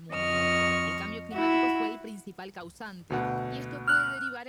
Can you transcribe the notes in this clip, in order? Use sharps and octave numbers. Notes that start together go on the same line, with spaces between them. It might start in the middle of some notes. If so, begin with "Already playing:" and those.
F2 D#5 C#6 F6
E4 F#4 E5
D2 B2 F#5
F6 F#6